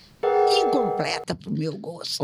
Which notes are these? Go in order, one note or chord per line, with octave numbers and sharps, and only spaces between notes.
G#4 A#4 B4 D#5 F#5 G5